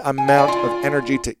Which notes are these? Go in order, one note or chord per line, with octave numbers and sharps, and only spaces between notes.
G#5
G#5
D5
F4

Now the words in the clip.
amount of energy to